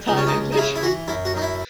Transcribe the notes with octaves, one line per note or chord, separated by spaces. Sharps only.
C#2 D#4
C#4
D#4
C#2
D#4
C#3 E4
E4
E3 F#4
F#2 E4
F#4
F#2 D#4
E4